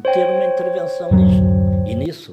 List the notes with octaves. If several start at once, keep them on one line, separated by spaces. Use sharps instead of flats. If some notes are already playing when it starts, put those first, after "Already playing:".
C5 C#5 G5
D1 F#2 F#3